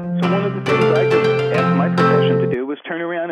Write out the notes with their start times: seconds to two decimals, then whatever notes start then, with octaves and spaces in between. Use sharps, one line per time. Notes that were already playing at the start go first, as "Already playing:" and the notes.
Already playing: F3
0.23 C3 G3 C4
0.66 C3 A3 D4 D5
0.81 F5
0.95 G5
1.10 C3 A3 D4 A5
1.24 G5
1.39 F5
1.54 F3 C4
1.98 C3 A3 C4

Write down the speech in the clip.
So one of the things I just asked my profession to do was turn around